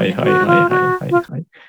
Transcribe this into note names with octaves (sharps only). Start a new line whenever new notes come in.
F#4
F4
F#4
F4